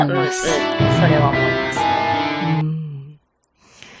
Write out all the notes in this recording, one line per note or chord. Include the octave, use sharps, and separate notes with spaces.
F#4
G#2 D4 E4
C2 B2 G#3 E5
C3 F4 G4 E5 B6
E3 D#4 E4 A#4 G#5 A5
D3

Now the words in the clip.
うん。うん。思いますそれは思いますね。うん。